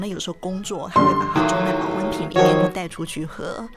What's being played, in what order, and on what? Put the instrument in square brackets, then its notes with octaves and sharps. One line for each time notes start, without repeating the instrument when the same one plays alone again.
[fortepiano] F#2 D3 G3 [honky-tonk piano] C6
[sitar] D#2 A2 F#3 [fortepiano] D#3
[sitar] D#2 C#5 [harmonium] D#3 F3 F#3 [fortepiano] F#4